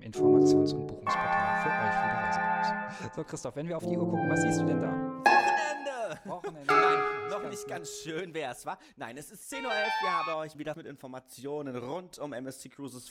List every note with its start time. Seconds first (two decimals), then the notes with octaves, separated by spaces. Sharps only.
0.15 G2 D3 G#3 D#4 F#4
1.07 F3 G#3 G5 A5 C6 C#6
3.80 A2 F3
4.14 G#2 D3 E3 G5
4.56 C4
5.26 G#5 A5
6.69 G#4 F#5 D6 E6
9.53 A#4
9.70 G5
9.84 A5
10.03 C#6
10.19 D#6